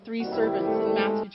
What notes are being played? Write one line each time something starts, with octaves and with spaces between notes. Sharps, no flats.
C2 C3 D#3 G3 F#4
E4
E4
A3
A3
G#3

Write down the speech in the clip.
three servants in Matthew